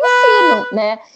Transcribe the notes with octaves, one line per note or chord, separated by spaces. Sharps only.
B4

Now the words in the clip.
ensino, né?